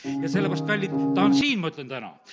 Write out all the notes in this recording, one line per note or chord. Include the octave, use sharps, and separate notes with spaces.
C#3
D#3
C#3
C#3